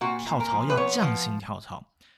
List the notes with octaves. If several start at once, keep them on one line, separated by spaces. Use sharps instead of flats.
A#2 F#4
A#2
A#4
F3
B4
B3 C#5
F3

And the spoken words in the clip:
跳槽要降薪跳槽，